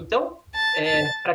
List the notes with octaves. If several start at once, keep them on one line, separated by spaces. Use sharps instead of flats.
A5
A5